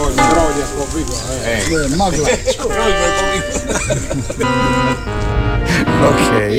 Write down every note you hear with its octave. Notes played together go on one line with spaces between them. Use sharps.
B3 D4 G#4
G4 D5
C3 B3 B5 D#6 F6
G#2
G2 A#2 E3 B3 D#4
B3 C#4 D4 F4 G4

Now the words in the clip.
Krolj, je pobigla. Ej. Magla. Krolj je pobigla. Okay.